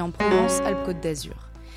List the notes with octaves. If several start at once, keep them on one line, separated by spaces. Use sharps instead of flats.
G#3
F#3
C#4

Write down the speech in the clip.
en Provence-Alpes-Côte d'Azur.